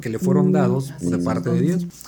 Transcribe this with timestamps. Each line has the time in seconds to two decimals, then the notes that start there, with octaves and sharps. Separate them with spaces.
0.22 F#3
1.02 F2
1.49 F3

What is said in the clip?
que le fueron dados Así de parte de. Dios.